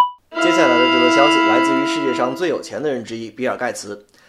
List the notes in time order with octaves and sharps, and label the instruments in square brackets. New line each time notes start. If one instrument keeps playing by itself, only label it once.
[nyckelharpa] E4 F5